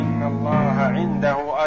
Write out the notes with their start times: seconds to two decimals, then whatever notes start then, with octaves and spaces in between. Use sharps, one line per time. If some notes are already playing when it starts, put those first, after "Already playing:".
Already playing: A2 E3 A#3 C#4
0.52 C#3 G3 A#3